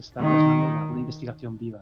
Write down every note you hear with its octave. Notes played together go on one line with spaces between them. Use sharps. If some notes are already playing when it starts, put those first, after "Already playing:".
D#3